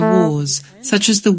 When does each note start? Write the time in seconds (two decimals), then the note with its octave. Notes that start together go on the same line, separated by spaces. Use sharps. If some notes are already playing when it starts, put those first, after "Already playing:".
Already playing: A3